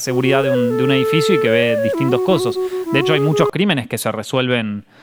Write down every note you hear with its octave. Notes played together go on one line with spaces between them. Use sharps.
F#4
F#4
G#4
C#5
B4
A4
C#5
D5
C#5
E4
F#4
E4
F#4
F#4
F#4
E4
F#4
G#4
G#4